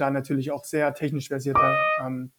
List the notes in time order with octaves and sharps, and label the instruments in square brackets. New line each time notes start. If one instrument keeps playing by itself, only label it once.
[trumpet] D#5 [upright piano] D6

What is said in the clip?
da natürlich auch sehr technisch versierte ähm,